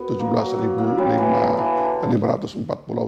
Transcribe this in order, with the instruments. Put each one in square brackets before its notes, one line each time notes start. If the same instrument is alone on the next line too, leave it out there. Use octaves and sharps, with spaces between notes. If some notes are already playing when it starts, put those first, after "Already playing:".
Already playing: [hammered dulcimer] B3 [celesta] F#4 A#4
[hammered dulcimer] A#3
F#3
F#3
A#3
[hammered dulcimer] G3 [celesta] F#4 C#5 G5
[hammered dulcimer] E3
D3
E3
D3